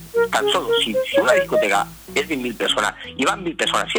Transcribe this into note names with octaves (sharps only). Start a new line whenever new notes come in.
A#4
G#4
A#4
C5
C#5
D#5
C#5
D#5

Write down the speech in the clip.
tan solo, si, si una discoteca es de mil personas y van mil personas, si